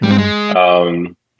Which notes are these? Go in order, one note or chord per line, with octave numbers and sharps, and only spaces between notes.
G3
C4
G#3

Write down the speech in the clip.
Mm. Um,